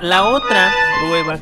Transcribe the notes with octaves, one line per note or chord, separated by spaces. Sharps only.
D#6
B4 A5
C6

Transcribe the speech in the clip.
la otra prueba